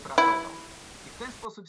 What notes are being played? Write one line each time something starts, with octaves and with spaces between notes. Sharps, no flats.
E4